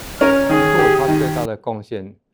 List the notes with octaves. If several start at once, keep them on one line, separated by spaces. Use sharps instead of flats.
C#4 A#4
D#3 G#4
G4
D#3